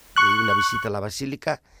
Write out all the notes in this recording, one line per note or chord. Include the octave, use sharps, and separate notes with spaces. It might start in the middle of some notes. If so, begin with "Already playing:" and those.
C#6 F#6